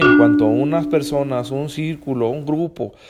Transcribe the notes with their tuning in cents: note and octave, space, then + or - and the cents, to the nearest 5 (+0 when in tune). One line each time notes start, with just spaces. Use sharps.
D4 +0 F#4 -20